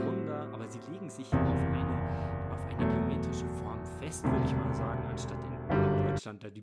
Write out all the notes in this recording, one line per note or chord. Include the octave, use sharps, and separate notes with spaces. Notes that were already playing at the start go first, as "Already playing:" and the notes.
Already playing: A2 G3 C4 F#4
F#1 E2 C3
E2 B2 F#3 A3
E1 D2 C3 G3
G1 F#2 D3 G3